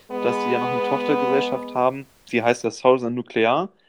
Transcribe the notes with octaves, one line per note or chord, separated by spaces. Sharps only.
G#3 B3